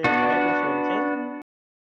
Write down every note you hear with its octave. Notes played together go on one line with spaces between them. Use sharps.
B3 D4 F#4